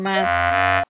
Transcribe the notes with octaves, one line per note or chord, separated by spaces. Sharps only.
D#5
F2 F5
F#2